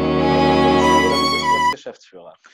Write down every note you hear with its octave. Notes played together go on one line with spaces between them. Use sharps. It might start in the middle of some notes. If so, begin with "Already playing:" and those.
Already playing: D#2 D#3 F#3 C#4
G#5
B5
C#6
B5